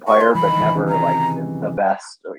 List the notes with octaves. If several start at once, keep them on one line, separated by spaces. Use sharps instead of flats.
C#6
C6
E3 B5
D#3
E3
C#3
C3 A#5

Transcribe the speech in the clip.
player, but never like the best.